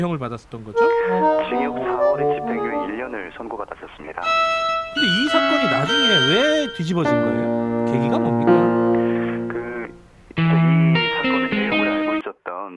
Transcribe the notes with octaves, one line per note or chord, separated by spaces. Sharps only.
A#4
F#3
D#4
B3
C3
F#4
D5
D3
A#3
G#4
D4
E5 E6
F#6
C#4 E5
A#4 G6
A#2 D4
F3
E3
A#4
C4
G#3
D#4